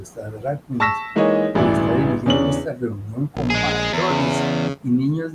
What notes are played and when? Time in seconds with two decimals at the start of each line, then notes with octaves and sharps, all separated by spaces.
0.80 A5 C#6 E6 A#6 B6 E7
1.16 E3 G#3 A#3 D#4 C#5 D#5
1.55 E1 A1 G2 E3 D4 E4
2.26 E2 C#3 C#4 D4 F#7
3.35 A#1
3.50 G#3 G#4
3.93 E2
4.10 C#3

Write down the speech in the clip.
esta drag queen, que está dirigiendo esta reunión con mayores y niños